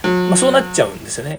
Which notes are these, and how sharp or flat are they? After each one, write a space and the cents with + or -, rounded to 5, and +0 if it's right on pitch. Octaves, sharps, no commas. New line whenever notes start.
F#3 -40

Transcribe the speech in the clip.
まあ、そうなっちゃうんですよね。